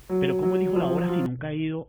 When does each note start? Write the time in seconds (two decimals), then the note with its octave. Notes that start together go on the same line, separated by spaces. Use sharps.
0.09 F#3
0.43 F#3
0.76 F3
1.09 F4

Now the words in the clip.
Pero ¿cómo elijo la obra si nunca he ido?